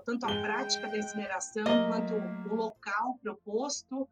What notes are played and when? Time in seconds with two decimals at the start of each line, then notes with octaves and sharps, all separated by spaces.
0.24 G#3 G5 G7
1.66 F#3 A3 A#3 D#5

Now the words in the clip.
tanto a prática da incineração quanto o local proposto.